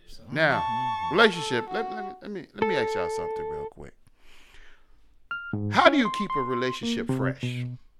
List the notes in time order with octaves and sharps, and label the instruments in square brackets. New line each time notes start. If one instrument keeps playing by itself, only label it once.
[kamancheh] A5 C#6
A4
F#4
[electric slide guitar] A4
[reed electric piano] F6
G#2
C#4
C6
C6
A#3
C3
B2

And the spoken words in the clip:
So. Now, Mm-hmm. relationship. Let, let me let me let me ask y'all something real quick. How do you keep a relationship fresh?